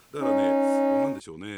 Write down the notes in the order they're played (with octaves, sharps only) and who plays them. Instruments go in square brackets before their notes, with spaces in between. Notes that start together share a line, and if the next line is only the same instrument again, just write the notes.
[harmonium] C#4 D#4